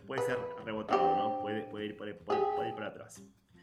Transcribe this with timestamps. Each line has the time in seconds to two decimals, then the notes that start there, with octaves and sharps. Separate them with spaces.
0.18 B4
0.89 D3 C4 G4
2.30 G4 G#4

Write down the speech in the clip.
puede ser rebotado, ¿no? puede, puede, ir, puede, puede ir para atrás.